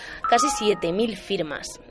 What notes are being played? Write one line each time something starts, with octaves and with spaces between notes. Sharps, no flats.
E6
D#6
G#5
A#5